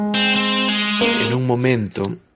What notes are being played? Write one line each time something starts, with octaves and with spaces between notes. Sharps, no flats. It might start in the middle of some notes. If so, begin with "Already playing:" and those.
Already playing: G#3
C4
C4
G#3
G#3 A#3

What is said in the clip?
En un momento